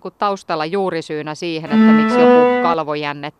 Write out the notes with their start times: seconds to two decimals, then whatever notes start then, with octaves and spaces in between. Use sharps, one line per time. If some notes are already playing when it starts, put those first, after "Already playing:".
1.69 A3
2.13 B3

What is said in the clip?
kuin taustalla juurisyynä siihen, että miksi joku kalvojänne